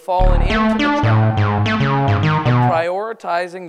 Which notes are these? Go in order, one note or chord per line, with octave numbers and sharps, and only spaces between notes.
D1
A3
D4
A2
G#2
A3
C#3
G#2
D#3
B2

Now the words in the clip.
fallen into the trap of prioritizing